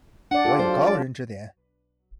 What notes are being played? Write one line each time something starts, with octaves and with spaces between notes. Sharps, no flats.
D4 D5 F#5
F4 G4 A4
F#3 C5
D5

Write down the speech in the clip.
：“我有高人指点。”